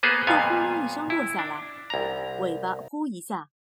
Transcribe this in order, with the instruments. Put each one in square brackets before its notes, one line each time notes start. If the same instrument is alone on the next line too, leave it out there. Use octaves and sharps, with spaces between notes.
[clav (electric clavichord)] A#3 B3 G#4 B4 C5
F2 A#2 G3 B3 F5 G#5
E4
D4
C2 A#5